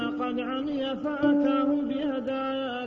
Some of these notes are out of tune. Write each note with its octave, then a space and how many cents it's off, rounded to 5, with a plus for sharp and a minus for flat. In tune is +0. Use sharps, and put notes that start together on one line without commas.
D4 +15
D4 -30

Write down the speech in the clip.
قد عمي فأتاه بهدايا